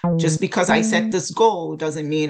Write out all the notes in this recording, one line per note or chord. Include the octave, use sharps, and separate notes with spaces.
F3
E3
D#3
A3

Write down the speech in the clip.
Just because I set this goal doesn't mean